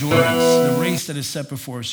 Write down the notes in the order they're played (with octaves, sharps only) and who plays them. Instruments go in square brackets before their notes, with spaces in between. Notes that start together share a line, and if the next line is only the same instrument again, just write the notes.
[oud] E3 [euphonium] B3